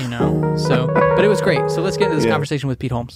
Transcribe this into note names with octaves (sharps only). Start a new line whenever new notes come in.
D#2 D#3 F#3 G#4
A#4
B4
C#5
B4
C#5
A#4
G#4
A#4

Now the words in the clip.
you know. So, but it was great. So let's get into this Yeah. conversation with Pete Holmes.